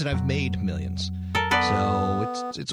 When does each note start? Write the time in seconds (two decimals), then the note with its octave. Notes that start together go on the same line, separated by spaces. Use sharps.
0.12 F2 F#3
1.35 A4 A#4
1.51 B3 A4 B4 D5